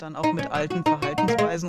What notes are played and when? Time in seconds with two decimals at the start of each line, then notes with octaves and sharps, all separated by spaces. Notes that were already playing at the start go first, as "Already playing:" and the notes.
0.23 D#4
0.39 C#4
0.55 F#3
0.70 F#4
0.86 D#4
1.02 F#4
1.18 D#4
1.28 A#3
1.39 G#3